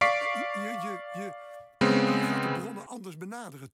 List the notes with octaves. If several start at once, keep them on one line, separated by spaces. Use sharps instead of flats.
D5 F5 C#6 B6 C7 D7
C#3 G#3 B3 C4